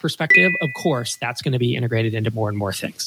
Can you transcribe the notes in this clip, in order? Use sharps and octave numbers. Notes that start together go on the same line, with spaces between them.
B6 D#7